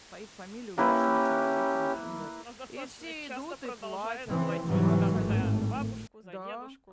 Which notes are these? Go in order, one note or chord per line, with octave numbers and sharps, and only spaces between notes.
A#3 C#4 E4 G4 B4
C#3 E3 C4
G#2 C3 E3 F#3 G3
G#1 A2 A3